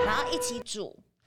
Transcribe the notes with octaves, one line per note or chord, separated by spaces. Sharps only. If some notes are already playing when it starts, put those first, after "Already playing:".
Already playing: B4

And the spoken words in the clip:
然后一起煮。